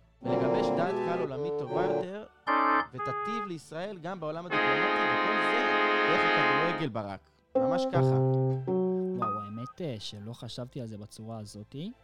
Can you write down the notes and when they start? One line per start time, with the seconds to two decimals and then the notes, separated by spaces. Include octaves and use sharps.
0.23 A#2 D3 F#3 G3 A#3 C4
0.85 B2 G#3 G4 E5 G#5 A5
1.31 D3
1.66 A#2 D3 F#3 G5
2.47 C#4 D#4 A4 D5 C6 G6
2.98 G#4
4.51 G#3 A3 C4 D#4 F4 G#4
7.55 C4
7.95 C3
8.67 F#3
9.22 D#6